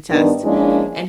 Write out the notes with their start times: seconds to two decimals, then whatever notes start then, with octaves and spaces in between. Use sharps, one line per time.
0.10 G2 D#3 B3 D4
0.44 F3 G#3 A#3 C#4 D4 E4